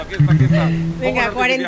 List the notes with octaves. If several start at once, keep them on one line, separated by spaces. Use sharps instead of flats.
D3
D#3
C3
E3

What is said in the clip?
Aquí está, aquí está. Venga, artificiales.